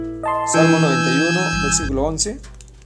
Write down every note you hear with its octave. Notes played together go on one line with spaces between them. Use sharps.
D#5 A5 C6
E3 G#5 E6 G6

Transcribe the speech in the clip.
Salmo 91, versículo 11,